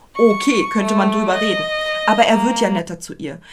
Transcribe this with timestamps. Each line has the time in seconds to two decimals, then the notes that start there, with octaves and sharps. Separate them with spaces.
0.14 C#6
0.81 A3
1.34 D#5
2.28 A#3